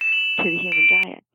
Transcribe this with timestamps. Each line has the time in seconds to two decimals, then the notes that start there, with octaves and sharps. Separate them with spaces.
0.01 E7
0.12 F#7
0.72 D7